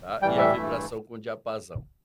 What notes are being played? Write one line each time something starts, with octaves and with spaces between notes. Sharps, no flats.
A2 E3 G3 G5
E5
G2 E3 A3 E4